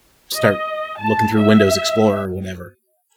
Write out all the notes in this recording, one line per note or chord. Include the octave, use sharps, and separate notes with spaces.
D#5
A5
E5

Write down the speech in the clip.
start looking through Windows Explorer or whatever.